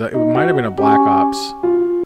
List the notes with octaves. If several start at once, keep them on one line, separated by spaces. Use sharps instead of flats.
D#4
F#4
C#4 G4
F4